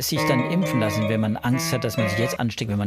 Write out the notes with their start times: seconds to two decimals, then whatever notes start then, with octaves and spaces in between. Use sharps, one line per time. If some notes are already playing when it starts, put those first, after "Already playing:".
0.16 D#3 C5 D5
0.39 C#5 D#5
0.62 D#3 C5 D5
0.85 D#5
0.93 D5
1.02 C#5 D#5
1.52 E3
1.94 E5
1.98 F3 C#5 D#5
2.21 C#5 D#5